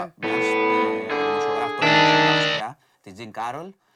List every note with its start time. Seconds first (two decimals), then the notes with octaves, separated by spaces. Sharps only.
0.24 A2 B3
1.10 D3 G#4
1.82 D#3 D4 D5 E5